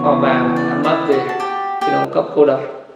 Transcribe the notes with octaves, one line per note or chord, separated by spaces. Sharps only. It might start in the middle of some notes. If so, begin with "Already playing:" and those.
Already playing: C#3 E3 B3 C#5
D5
E4 E5
F#4 F#5
A5
G4 G5
G4 G5